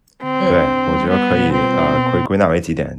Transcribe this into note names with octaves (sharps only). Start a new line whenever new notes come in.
D3 C4
E2
D4
G3
G3 B3
B2
C4 F4
B3
B2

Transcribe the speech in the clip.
嗯，对，我觉得可以，呃，可以归纳为几点。